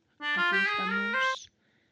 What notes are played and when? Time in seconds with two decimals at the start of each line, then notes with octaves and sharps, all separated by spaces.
0.22 D4
0.37 F4
0.52 G4
0.67 G#4
0.90 A#4
1.14 C5